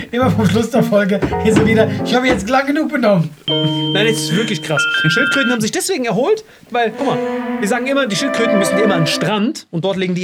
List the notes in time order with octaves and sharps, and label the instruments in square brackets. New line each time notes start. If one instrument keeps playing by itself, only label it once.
[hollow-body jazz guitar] D2 G#2
A#3
C5
F2 G#4 A#4 F#5 A#5
G#2 C3 D#3 F#3 G#3 C4
F3 A3 C4 C#4 G4
[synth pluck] D3 D#4 A#4 [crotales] G7
[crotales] F6 E7 G7
G6 G7
[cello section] A#3 B3
C4 E4 D5